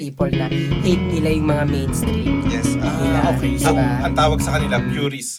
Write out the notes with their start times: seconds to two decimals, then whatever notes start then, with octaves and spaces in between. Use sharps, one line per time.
0.21 F3
0.33 C#3 E3
0.51 C#3 E3
0.71 E1 F3
0.84 G3
0.90 E1 F#3
1.09 E1
1.29 E1
1.48 C#3
1.68 E2
1.88 E1
2.02 A#3
2.07 E2 A3
2.26 E1 C#4
2.45 E1 C4
2.64 B2 C#4
2.84 C2 D4
3.04 C2 C#4
3.23 B2 C4
3.42 C2 C#4
3.61 C2 C#4
3.81 B2
4.00 C2
4.20 C2
4.39 C2
4.59 C2
4.78 B2